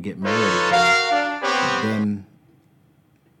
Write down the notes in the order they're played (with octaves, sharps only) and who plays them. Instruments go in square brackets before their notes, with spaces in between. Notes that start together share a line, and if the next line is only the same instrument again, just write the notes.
[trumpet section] D#4 F4 A4 B4 C#5
F#4 A#4 F5
D4
B3 C4 G4 B4 C#5